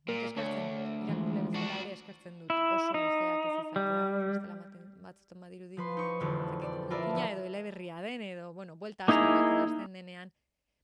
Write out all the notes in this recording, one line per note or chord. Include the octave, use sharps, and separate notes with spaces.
A#2 A#4
D2 D4 C#5
E3 F3 G#3
D4 F#4
E4
D#4
G3
F3 B4 C6
D#4 C#6
E1 F2 D3
D5
F4 A#4 B4 D5 E5 A5
F1
A#3 D#4 E4 G#4 A#5